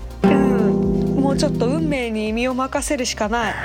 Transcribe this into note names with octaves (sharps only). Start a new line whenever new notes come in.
E2 A#2 G3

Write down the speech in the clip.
うん。もうちょっと運命に身を任せるしかない。